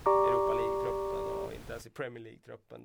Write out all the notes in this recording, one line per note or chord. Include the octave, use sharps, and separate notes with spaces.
G4 D5 A#5 C#6 D6